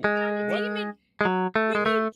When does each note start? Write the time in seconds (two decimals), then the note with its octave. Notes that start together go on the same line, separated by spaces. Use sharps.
0.04 G#3
1.21 G#3
1.25 F#3
1.56 A3
1.75 G#3
1.86 A3